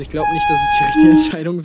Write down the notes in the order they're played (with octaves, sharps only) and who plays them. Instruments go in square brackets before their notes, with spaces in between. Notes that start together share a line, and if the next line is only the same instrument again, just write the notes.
[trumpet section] G#5
[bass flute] D#4